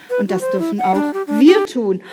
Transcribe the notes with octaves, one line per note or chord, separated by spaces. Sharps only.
B4
F#4
C5
E4
F#5
D4
G4
D4
G4